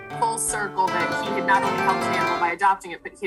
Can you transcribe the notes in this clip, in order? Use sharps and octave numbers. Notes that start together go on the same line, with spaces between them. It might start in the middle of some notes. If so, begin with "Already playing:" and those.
Already playing: A2 G4
D3 A3
D3 A3
A2 F3 A3 E4
D4
D4
C3 F3 A3
A#4
A#2 F3 A3 A4
G4
F4
A2 G3 E4
E4
G4
F4